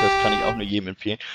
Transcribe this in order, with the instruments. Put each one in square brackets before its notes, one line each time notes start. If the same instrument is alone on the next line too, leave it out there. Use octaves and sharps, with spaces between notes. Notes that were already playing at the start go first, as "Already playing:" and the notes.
Already playing: [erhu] G4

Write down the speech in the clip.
Das kann ich auch nur jedem empfehlen.